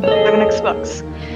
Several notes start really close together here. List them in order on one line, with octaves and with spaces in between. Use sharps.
C#5 A4 D#5 G#4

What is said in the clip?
Jogo no Xbox.